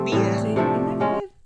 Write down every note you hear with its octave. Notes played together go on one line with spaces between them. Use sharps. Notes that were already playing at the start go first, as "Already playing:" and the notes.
Already playing: C3 A3 C4
A2 E3 G3
C3 F3 A3 D4
G#3 C#4 F4